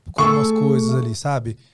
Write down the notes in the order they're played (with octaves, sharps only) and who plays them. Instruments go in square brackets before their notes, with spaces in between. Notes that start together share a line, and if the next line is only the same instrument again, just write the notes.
[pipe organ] A3 [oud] G#4 A4 [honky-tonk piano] C#6